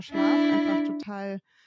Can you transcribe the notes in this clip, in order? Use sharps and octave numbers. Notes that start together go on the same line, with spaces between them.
D4 E4